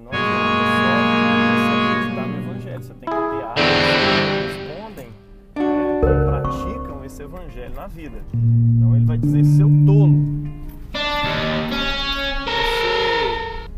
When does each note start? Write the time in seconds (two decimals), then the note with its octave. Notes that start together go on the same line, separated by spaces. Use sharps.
0.12 G2 B2 F#3 G#3 A#3 C#5 G#5
3.07 E4 G#4
3.57 E2 D3 E3 C4
4.02 G1 G3
5.56 D4 F#4
6.03 C#2 A#4 C5
6.45 C4 C#6
8.34 A#2
9.23 D3
10.95 D4
11.25 D#2
11.72 C#4
12.47 A4 A#4